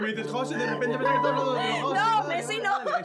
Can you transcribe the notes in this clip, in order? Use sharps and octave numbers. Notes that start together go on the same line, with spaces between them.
D3
B5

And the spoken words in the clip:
me dices José, de repente pensé que estás hablando de otro José. No, Vale, vecino. vale, vale,